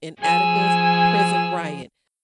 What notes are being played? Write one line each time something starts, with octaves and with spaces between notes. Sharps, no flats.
F3 G#4 G#5 E6